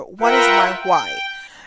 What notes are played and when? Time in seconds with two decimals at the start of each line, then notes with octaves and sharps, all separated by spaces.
0.21 F4 A#4 B4 E5 F#5 G5
0.79 G5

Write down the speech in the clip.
What is my why?